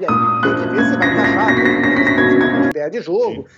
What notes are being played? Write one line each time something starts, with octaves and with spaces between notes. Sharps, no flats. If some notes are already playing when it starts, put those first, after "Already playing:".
A#2 D#6
F3 A#3 F#6
A#2 G#6
A#6
F3 A#3
A#6
B2 A#6
B6
A#6
A#3 C#4 A#6
B6
A#6
B2 G#6
G#6
A#3 C#4